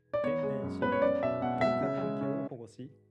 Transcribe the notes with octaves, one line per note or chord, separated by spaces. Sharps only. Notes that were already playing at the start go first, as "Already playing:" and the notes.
D5
B3 C#5
G#3
F#2
B3 B4
C#5
C#4 D5
B2 E5
B2 F#5
B2 E5
C#3
G#3
C#4